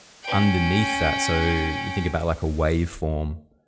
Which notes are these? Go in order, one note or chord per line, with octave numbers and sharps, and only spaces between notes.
C#4 G5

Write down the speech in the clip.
underneath that. So you think about like a waveform.